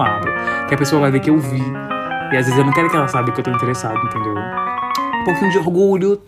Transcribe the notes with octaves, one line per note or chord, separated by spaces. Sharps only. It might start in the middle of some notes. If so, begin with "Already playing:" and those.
F3 D#5
F3
D5
A#3
C#4 D5
E3
C#4
G3
G3
F3
C#3
C#3
G#3
C4 D#5
E3
G5
E3
G#5
E3
B3 B5
B3
C6
F#3
D6
F#3
F#3 D6
F#3
F#3
D6
F#3
F#3
F#3
D6
F#3
F#3 C#6
F#3
B3
D6
B3
C#6
B3
C#6
C#4 C6
A#3 A#5
C#4 A5
F3 A#5